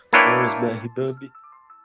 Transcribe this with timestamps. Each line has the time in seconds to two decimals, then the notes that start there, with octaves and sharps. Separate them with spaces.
0.13 A#3 D4 E4 B4 C#5 G5